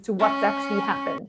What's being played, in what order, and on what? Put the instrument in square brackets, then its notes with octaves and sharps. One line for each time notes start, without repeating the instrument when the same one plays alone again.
[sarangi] C#4